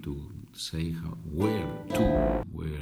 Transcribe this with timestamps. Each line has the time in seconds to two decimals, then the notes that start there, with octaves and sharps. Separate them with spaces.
1.40 D4 G4 B4
1.90 D2 F3 E4
2.15 A1